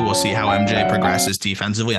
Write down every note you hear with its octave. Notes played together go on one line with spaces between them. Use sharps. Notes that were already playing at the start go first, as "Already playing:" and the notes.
Already playing: F3 G5 A5
C#4
C#4
D4 F5 G5
F#3
E5 F#5
F#3
C4 F5 G5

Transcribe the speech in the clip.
We'll see how MJ progresses defensively.